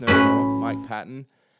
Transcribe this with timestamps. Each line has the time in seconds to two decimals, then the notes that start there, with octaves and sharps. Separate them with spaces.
0.07 A2 F#3 C#4 B4